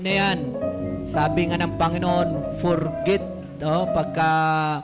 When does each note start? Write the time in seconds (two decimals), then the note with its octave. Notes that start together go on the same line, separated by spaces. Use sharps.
0.10 D#2 C#5
0.27 B3
0.44 G#3
0.54 C#5
0.61 F#2 D#5
0.79 G#1
0.96 G#1
1.14 D#3 E4 E5
1.31 F#2
1.48 G#1
1.65 G#1
1.83 D#3
2.00 F#2
2.08 E5
2.17 G#1 D#5
2.34 G#1 C#5
2.43 D#5
2.51 D#3
2.69 C#3 D#5
2.86 E2 E4 E5
3.03 E2 D#5
3.20 F#3 C#5
3.38 C#3
3.55 E2
3.72 E2 D#5
3.80 E5
3.87 F#3 D#5
4.07 C#3